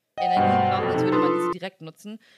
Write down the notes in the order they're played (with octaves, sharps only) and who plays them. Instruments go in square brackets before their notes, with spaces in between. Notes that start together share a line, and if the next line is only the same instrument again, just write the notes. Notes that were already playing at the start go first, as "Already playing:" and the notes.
[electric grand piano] D#5 [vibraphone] F#5 G5
[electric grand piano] G2 B2 C5
[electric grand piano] F2 B2 [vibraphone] A4 G5
[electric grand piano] C3 A4 [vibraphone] D#4
[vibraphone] D4 F4 D#6 [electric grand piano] A4 B4 C6